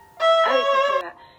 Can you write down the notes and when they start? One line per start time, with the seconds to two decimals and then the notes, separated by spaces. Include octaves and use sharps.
0.20 E5
0.51 C#5